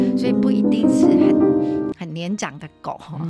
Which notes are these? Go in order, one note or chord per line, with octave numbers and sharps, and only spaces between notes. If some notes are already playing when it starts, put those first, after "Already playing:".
Already playing: G3 B3 C4
G#3 C4
B3 D4
C4 D#4
D4 F4
D#4 G4
D#4 G4